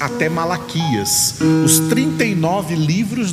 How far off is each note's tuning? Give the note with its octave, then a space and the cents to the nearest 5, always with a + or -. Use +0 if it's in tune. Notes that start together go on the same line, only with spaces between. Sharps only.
B3 -45
G#5 -10
D#3 +40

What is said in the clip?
até Malaquias, os 39 livros